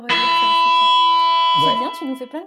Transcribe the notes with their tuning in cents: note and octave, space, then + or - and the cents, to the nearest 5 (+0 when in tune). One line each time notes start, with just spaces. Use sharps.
E4 +20